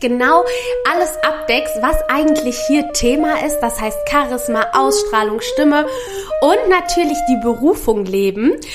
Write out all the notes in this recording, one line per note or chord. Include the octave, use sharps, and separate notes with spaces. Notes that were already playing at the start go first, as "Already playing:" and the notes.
B4
F5
D#5
D#5
F5
D5
D#5
F5
D#5
D5
D5
D#5
F5
G4
G#4
B4
C5
D#5
D#5
C5
B4
G4
D#5
F5